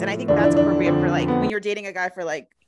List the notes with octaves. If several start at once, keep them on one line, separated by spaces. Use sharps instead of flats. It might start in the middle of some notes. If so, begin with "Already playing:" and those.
Already playing: A2 F3
E2 D3 F3 D4
E4
D4
D4
F2 D3 F3
B3